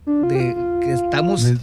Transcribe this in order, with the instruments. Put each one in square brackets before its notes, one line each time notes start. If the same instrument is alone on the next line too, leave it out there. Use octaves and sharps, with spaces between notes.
[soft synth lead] D4
F4
G4
F4
F4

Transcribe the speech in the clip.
de que estamos...